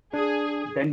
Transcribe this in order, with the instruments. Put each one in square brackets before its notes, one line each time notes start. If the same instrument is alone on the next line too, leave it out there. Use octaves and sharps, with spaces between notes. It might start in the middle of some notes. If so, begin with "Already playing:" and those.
[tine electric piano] D4 [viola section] G#4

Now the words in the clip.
Then